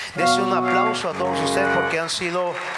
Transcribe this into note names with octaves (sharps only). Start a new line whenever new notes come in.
B2 F#3 C#5 F5
C#5 F5
F#2 C#3 G#3
D5 F#5